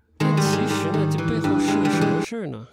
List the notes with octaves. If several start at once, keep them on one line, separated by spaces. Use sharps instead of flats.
D#3 G#3
G3
G#2
G#3
G#2 G3
D#3
E3
G2
G2 G#3
G3
E3
G#3